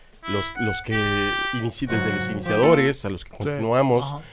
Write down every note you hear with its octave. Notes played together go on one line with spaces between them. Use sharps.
E4
F#5
G4
C#2 G#2 F#3 F#4
F3 D#4 G4
A#3 F4 A4 F5